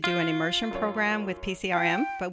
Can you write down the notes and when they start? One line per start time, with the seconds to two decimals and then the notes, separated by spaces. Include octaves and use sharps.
0.04 F4 F6 G6
0.71 F#2 C#5
1.73 F4 G5